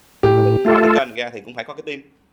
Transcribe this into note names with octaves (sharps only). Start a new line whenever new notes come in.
A2 G4
A3 F4 A4